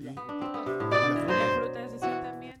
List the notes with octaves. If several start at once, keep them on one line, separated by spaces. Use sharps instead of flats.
B3
D4
C4
B3
C3
A2
B2 D5
D3
E3
F#3 C5
E3 F#4